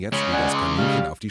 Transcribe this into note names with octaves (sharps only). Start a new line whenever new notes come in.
C#3 G#3 C#4
D5 F#5 G#5
C6 D6
G3 F5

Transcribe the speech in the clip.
jetzt wie das Kaninchen auf die